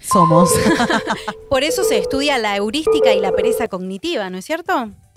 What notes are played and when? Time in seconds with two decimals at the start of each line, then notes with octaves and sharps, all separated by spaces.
0.11 C6
0.21 B5
0.31 C5
0.41 B4
0.51 A4
1.69 B4
1.82 A4
1.95 B4
2.87 A4
3.02 C5
3.07 B4
3.26 A4
3.34 B4
3.43 A4